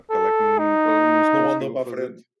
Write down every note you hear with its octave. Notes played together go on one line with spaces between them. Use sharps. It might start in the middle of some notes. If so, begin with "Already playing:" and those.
A4
D#4